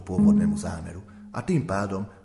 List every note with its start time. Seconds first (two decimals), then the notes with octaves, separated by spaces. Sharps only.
0.18 G#3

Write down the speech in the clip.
pôvodnému zámeru. A tým pádom